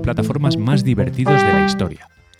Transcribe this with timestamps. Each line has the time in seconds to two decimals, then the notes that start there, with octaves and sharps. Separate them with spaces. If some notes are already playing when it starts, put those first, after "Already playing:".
Already playing: A2 E3
0.19 A2
0.46 E3
0.73 G3
1.00 C3
1.26 G3 G4
1.53 G3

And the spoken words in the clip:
plataformas más divertidos de la historia.